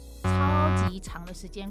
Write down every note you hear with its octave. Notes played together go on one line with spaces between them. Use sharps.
F#2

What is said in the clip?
超级长的时间。